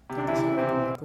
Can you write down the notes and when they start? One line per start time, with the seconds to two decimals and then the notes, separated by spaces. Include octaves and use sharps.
0.10 C3
0.17 D3 D4
0.27 C3 E3 E4
0.57 C3 E3 C4